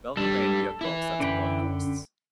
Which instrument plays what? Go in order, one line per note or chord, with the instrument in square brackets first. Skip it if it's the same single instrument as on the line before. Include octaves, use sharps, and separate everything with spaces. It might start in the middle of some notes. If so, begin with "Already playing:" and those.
[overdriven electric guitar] G3 D4 [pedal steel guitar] A4
[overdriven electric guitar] E4 B4
[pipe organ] F#2 [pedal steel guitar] D3 G5 B5